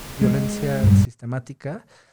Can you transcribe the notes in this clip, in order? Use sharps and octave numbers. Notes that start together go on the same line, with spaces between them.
G#3
G2 A#2 G3